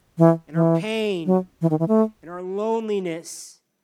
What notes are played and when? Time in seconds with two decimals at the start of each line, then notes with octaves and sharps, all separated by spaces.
0.18 E3
0.54 E3
1.26 F#3
1.61 E3
1.71 D#3
1.79 E3
1.88 A3